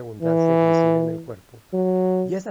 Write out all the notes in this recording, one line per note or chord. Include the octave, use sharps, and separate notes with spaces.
E3
F#3